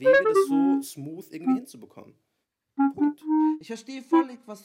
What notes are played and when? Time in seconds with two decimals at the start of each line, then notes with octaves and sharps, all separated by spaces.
0.06 C5
0.13 C#5
0.25 A4
0.35 G4
0.46 C#4
1.46 C4
2.79 C#4
3.01 D4
3.24 D#4
4.12 E4